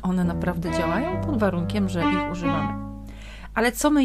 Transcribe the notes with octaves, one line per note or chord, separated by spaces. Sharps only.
E2
E2 E4
G2
G2
D4
G#2 C#4